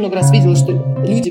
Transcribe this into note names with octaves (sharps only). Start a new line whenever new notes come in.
C#3
C3
D5
C4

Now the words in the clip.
много раз видела, что люди